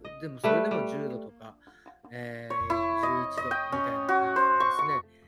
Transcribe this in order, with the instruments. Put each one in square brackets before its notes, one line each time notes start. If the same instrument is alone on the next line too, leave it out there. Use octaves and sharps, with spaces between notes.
[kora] D#5
G3 A3 B4
G3
[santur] C#5
E4
D#5
D#5
G5
C#4
F#4
C5
C#6
C#6